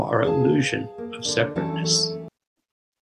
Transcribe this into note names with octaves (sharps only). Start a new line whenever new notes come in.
G#4 B4 F5 A5
A#3
D3 D4
E3 F#3 A3 C#4 A4
A3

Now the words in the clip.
our illusion of separateness.